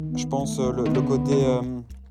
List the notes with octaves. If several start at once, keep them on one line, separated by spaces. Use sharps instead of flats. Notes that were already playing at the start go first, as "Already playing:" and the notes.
Already playing: D#3
B3
B3
A3
A3
B3
A#3
D#3 B3
D3
C#3
D3
D3
C#3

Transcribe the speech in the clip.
je pense euh, le, côté euh,